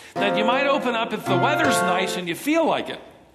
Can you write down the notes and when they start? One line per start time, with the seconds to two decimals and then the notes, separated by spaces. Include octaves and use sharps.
0.16 F3 A#3 C4 A#4
0.52 F#5
1.26 C3 F4 F#4 F5
1.64 F3 A3